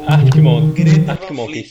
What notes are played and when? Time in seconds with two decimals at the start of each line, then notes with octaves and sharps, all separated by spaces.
0.08 D3
0.21 C3
0.34 D#3
0.78 F3
0.85 D#3